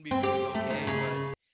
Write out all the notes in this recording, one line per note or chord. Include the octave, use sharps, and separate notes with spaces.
C4
G4
A3
D#3
C#3